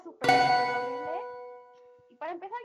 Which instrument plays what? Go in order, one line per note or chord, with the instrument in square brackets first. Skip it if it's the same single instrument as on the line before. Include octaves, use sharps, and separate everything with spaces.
[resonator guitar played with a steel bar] B4 F#5